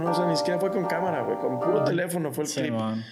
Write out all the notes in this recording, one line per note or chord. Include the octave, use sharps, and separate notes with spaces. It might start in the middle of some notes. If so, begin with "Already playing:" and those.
A#3 D4 G4
A#3 D4 G4
D#4 G4 D5 F5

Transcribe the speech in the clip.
¿no? O sea, ni siquiera fue con cámara, güey, con puro teléfono fue el clip.